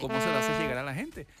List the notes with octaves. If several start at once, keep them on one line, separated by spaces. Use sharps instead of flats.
A3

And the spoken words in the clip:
cómo se lo hace llegar a la gente.